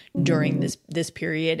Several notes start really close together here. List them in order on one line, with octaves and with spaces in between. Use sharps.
C#4 C#3 F#3 B3 F3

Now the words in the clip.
during this this period.